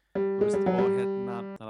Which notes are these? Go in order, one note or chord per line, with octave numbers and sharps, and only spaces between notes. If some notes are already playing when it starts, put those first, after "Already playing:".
G3
G#3
G3
F#3
G3